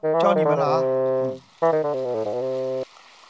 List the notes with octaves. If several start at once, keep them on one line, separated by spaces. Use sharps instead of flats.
D#3
E3
F3
D#3
D3
C#3
C3
E3
D#3
D3
C3
B2
A2
G#2
B2
C3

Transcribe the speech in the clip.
教你们了啊，嗯，